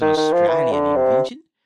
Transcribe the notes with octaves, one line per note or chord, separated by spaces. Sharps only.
D#3
D#3
F3
E3
D3
C3